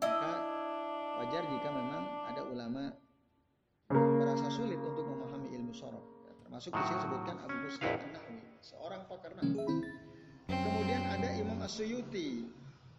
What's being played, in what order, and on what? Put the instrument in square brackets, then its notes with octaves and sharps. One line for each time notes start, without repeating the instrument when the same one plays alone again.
[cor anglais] D4 [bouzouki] E4 D#5
[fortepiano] C#3 A#3
[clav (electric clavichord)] A2 D#3 F#3 F#4
C#4
A#1 F2 E4 F#4 B4 F5
[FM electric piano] C3 D#3 F3 G#3 A#3 C#4
G#4 E5
D#3 C4 E4 B5
A6
[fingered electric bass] F#2 [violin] C4